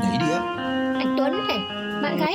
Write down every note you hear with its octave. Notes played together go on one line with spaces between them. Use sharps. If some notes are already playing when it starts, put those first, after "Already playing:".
Already playing: A#3
F4
C4
C4
G#4
G#3
F3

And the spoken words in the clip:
nghỉ đi á. Anh Tuấn này Bạn gái